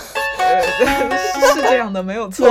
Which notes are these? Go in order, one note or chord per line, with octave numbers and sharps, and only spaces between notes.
C#5 A5
F#4
C#5 A5
C#4
F#4 C#5
C#4
F#4 C#5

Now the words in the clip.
呃，是是这样的，没有错。